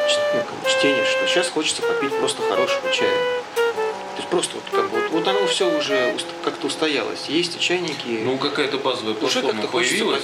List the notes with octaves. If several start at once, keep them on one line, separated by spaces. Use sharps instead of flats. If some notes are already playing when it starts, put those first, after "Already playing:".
Already playing: D5
C5
A#4
G#4
A4
A4
C#5
C#5
C5
B4
A#4
A4
G4
G#4
A4
C5
B4
D5
D#5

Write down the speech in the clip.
ну, чтения, что сейчас хочется попить просто хорошего чая. То есть просто вот как бы вот, вот оно все уже как-то устоялось. Есть и чайники. Ну, какая-то базовая уже платформа хочется появилась.